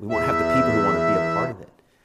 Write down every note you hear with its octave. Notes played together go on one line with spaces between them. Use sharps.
E2 E5